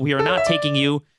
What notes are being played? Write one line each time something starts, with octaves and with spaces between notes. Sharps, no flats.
A4
C#5
E5
D5